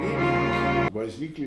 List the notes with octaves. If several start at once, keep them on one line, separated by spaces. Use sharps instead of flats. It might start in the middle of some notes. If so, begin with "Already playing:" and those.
Already playing: D#2 C#3 G3 A#3
F4